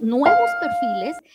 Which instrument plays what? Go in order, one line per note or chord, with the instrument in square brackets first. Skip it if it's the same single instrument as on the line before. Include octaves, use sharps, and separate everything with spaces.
[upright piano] F5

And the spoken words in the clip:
nuevos perfiles